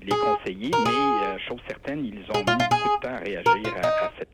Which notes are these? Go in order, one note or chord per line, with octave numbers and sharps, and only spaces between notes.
G#4
A#4
G#4
G#4
F4
F4
G#4
A#4
F4
D#4